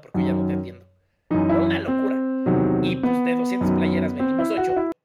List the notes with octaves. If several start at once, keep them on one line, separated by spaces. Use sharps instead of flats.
F#2 D#3 F#3
F#2 E3 D#4
E4
C4
E2 C3 D#3 F#3
B3
F#2 D#3 F#3
C4
E4
F#4
F#4
E4